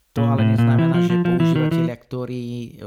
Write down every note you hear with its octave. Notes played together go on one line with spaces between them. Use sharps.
A#2
A2
A#2
E3
F3
F3
F3
E3
D#3
E3